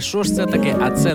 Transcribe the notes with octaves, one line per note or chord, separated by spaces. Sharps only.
F#3 G#3 D#4
C5
G#3 A#3 C4 G#4 A#4 C#5
F#4 D5 D#5
D3 A3 C#4